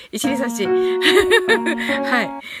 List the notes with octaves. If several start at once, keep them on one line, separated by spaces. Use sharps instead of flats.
A#3
F#4
F#4
A#3
C#4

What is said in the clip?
一、二、三、四。はい。